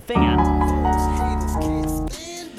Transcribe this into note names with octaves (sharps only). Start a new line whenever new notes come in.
D2 D3 F#3 A#5 D6
G#5 B5
G#5 B5
F#5 A#5
F#5 A#5
D#3 G#5 B5